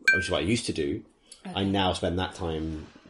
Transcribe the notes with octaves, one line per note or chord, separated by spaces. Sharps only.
G6 D7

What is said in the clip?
which is what I used to do. I now spend that time